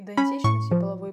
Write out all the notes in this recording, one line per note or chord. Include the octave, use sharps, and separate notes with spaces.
C#4 B5
A2 C#6
F3